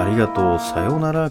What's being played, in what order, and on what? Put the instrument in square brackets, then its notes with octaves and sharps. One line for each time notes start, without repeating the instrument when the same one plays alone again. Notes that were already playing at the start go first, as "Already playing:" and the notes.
Already playing: [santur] A#3 E4 D#5
A#3
E4